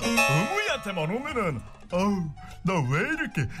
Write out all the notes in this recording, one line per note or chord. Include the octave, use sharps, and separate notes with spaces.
A#3 F4 C#5
C#5 D#5 E5 G#5 A5 C#6